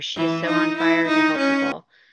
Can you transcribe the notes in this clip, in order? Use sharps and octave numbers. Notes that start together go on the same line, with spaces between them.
E3
D#4
E4
D#4
C#4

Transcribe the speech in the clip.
She is so on fire to help people.